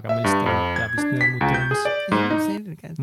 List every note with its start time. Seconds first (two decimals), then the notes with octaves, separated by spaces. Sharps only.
0.09 E5
0.24 G2
0.46 F2
0.76 G#6
0.98 D4
1.21 B6
1.41 C#2
1.54 G6
1.71 G#4
1.85 D5
2.12 G#2
2.30 D#4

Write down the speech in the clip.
aga ma lihtsalt tean, et peab lihtsalt midagi muud tegema siis. ilmselgelt.